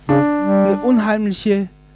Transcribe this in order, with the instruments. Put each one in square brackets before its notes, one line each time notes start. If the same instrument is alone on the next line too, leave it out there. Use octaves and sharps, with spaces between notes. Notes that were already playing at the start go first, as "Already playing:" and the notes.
[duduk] C#3 [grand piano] D4
[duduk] G3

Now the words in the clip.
eine unheimliche